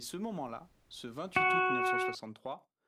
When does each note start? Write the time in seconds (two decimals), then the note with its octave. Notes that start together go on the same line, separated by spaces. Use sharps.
1.36 F#4